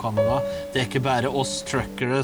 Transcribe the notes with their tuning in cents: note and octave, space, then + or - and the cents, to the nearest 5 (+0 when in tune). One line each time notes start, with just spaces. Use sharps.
C#5 +25
C#5 -25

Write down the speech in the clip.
Canada. Det er ikke bare oss truckere